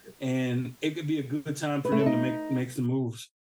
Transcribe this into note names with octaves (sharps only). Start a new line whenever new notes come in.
B4
A3
A4
D#4